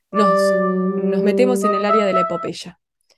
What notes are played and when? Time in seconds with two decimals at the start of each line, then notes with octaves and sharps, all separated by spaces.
0.15 G3 D5
0.52 F#3
0.89 G3
1.64 D#5
1.89 E5
2.13 E5